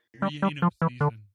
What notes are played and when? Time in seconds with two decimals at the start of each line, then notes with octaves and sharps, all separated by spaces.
0.22 G3
0.42 G3
0.62 F3
0.82 E3
1.01 D3